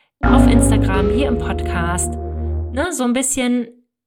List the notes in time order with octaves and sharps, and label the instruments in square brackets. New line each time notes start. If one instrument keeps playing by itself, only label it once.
[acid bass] A1 [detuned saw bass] G#2 [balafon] A#3 B3 G4 [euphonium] C#4
[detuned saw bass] D#2 [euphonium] F4 [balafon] G#4